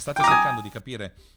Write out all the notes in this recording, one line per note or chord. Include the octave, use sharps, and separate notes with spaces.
G5 G#5 A#5 D6 D#6